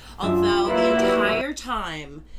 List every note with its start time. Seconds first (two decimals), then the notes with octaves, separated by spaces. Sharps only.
0.23 F#2 D4 F4 E5
0.66 F#3 A#3 E4 F4 A#4 B4 D5
0.97 F#4 G4 B4 D5